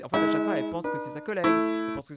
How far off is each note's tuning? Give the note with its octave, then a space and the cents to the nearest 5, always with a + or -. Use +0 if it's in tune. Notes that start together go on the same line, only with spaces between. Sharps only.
G#3 +15 E4 -40
D4 +45 B4 -40
A3 +0 E4 +0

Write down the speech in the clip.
Et en fait, à chaque fois, elle pense que c'est sa collègue, elle pense que